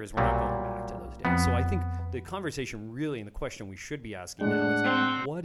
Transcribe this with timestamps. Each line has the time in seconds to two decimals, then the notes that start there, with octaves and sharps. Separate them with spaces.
0.17 B1 A#2 F#3 G3
1.25 F2 B3
4.41 A2 G#3 D4 F#5
4.84 C4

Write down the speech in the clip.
is, we're not going back to those days. So I think the conversation really, and the question we should be asking now is, what